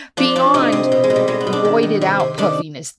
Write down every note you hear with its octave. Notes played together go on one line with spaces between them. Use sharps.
F3 D4
F3 D4
C3 D#4
C3 C4
B2
G#3
B2
G3
B2 G#3
B3
B2
D4
D#3
D#3
C3
C3
D#3 D4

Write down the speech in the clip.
Beyond roided out puffiness.